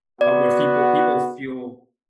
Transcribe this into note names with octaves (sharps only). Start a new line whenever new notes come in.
B3 F#4 D5